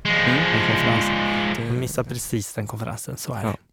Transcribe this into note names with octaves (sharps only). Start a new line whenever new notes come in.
F3 G#3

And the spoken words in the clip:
Mm, den konferensen. det- De missar precis den konferensen, så är Ja.